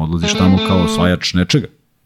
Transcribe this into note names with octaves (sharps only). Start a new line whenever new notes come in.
G#3
A3
C4
A3